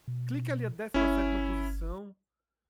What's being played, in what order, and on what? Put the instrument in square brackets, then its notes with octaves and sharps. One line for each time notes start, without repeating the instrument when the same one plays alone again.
[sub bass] B2
[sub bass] G1 [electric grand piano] C#4 E4